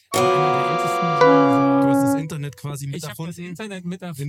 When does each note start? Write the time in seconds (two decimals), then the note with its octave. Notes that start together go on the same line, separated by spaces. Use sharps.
0.14 F3 F#3 B3 F5 D6
1.21 C#4 B4